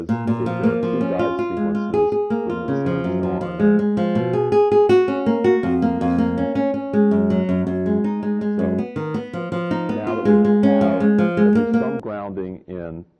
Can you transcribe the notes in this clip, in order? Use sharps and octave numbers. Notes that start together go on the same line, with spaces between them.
A#2
A#2
F3
A#3
F3
C#4
F4
F4
G#3
F4
G#4
G#4
A#3
F4
C#3
F3
F#2
F3
F3
G#3
G#3
F3
B2
G#4
G#4
G#4
F#4
C#4
A#3
F#4
F2
A#3
F2
A#3
C#4
C#4
C#4
G#3
F#2
F#3
F#2
F#2
G#3
D#4
G#3
G#3
F#2
B3
D#3
B3
F3
F3
D#4
B3
F4
G#3
G#3
C#4
F3
G#3
F3
G#3
A#3
A#3